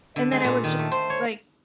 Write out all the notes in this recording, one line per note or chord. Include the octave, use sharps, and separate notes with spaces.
D3
G#3
A#2
D#3
A3
C5
C#5